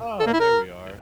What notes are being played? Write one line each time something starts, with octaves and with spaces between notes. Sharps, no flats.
A4
A#3
E4
A#4